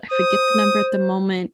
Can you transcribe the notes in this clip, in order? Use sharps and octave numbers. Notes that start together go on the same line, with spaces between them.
C5 D#6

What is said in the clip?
I forget the number at the moment.